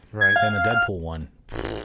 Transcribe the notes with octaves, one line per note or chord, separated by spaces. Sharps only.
G#6
F5
F6